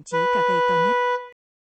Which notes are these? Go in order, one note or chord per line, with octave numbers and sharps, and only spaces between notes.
B4